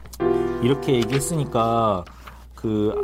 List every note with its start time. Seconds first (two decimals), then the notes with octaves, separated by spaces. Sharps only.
0.20 B2 E3 F4 G4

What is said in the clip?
이렇게 얘기했으니까 그